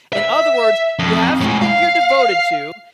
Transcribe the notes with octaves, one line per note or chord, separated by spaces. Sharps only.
E5
F2
A2 G#3
F5